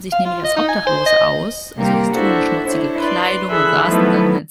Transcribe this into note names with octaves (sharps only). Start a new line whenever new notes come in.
F5
F4
D#5
D#4
G#5
C5
D#5
C3 G3 A#3 C4 G4 A#4
D4 E4 F#4 A4 C5 E5
D4 E4 C5 C#5
B4 D5 C6
E3 G#4 A4 E5 B5 F#6
F3 F#3 A3 B3 D#4 E4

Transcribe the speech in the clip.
sich nämlich als Obdachlose aus, also sie trugen schmutzige Kleidung und saßen dann halt